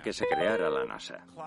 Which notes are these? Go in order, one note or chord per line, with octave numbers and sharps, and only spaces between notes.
B4
G5
D#5
A#4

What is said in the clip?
que se creara la NASA.